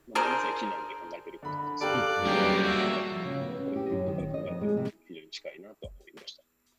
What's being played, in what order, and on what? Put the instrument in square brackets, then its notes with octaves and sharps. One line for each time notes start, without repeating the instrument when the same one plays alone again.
[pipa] D4 G#4 A#4 C5
[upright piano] D3 B5
[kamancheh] A#3 F#6 [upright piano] G4 A4 [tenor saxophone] D5
[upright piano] F#3 C#4 G#4 [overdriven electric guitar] G3 A#3 [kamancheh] G4 B4
[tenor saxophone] F#4 [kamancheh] E5
[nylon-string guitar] F3
C#3
B3
C#4
G4
F#2
D#3
D#5
F2
G#3
C3